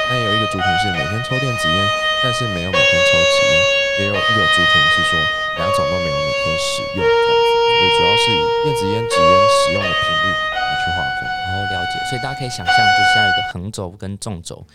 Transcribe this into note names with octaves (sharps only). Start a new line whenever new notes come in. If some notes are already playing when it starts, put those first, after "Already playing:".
Already playing: D#5
F#5
D#5
D#5
C#5
D#5
C#5
A#4
C#5
D#5
F#5
F#5
F#5